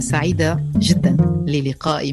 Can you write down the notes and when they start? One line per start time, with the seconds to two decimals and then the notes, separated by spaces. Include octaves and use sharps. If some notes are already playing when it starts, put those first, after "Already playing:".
Already playing: A#3 C4
0.10 C3
0.31 G2
0.53 D3
0.74 F#2 G3 A3
0.90 F3 G3
0.96 C#3
1.03 F3 G3
1.18 F#2 D#3 F3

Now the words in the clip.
سعيدة. جدا للقائي